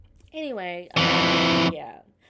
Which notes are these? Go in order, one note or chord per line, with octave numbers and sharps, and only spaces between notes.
F2 E3